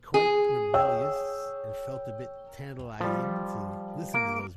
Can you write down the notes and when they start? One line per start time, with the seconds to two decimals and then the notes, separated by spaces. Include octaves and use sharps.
0.14 G#4
0.74 C#5 G5 E6
3.00 F3 G3
4.14 A#3 D7